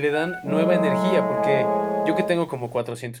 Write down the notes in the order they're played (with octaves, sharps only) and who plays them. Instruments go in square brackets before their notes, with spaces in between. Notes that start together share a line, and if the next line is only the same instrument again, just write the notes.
[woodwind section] F#5
[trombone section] A2 G#3 [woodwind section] F#3
[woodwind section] F3 C#5 G#5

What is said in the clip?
le dan nueva energía, porque yo que tengo como 400